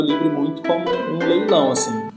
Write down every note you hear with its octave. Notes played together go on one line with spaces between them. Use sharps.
E4 G4 B4
E4 E5
B4
C5
D4 G4 B4 C5
A4 A5
A4 A5